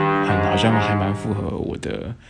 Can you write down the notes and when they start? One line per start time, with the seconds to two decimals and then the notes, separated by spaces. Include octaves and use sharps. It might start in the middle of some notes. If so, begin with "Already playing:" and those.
Already playing: G2 D#3 G3 D4 G4
0.25 G#2
0.68 G#2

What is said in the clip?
很好像还蛮符合我的